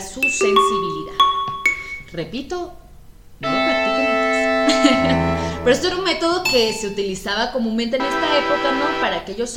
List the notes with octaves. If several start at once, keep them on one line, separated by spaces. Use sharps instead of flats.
E7
G4
C#6
C#6
C#7
C4 A4 E5
E2
A5
E4 G4 B4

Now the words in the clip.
su sensibilidad. Repito, no lo practiquen en casa. Pero esto era un método que se utilizaba comúnmente en esta época, ¿no? Para aquellos